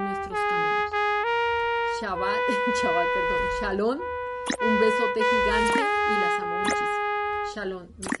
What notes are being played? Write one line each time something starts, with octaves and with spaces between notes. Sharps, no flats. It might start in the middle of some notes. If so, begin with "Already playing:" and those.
Already playing: G4
G#4
G#4
A#4
B4
B4
B4
B4
A#4
G#4
G#4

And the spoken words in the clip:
nuestros caminos. Shabbat, Shabbat, perdón, Shalom, un besote gigante y las amo muchísimo. Shalom, mis